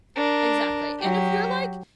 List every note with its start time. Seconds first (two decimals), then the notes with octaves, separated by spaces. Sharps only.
0.16 D4 A#4
0.99 F#3 F#4 G4